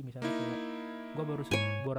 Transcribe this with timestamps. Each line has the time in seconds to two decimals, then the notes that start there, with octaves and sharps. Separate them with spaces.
0.22 A#3 D#4 E4
1.51 G#2 C#5 G#5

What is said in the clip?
misalnya kayak gue baru baru